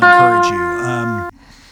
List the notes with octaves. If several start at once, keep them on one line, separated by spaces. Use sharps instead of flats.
F4